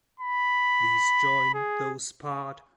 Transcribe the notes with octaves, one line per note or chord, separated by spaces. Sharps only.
B5
G#4